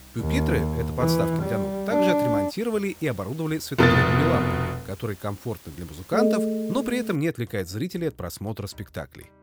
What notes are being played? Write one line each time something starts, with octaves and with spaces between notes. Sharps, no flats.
D#2
E3
G3
D4
F1 B2 A#4 A6
A3 G#4 A4 D#5